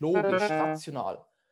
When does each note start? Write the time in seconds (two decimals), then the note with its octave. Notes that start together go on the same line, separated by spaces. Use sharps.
0.14 G#3
0.23 G3
0.32 F#3
0.40 G#3
0.49 D#3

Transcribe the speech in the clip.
Logisch, rational.